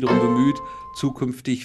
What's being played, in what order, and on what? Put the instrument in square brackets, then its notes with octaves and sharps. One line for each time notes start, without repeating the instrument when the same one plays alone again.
[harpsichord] F#3 E4 C#5 [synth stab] A#3 A4 C5 [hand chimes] C6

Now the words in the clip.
darum bemüht, zukünftig